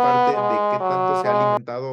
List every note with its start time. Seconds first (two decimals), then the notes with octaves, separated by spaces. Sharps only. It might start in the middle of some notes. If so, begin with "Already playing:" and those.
Already playing: B3
0.34 G#3
0.81 F#3
1.25 G#3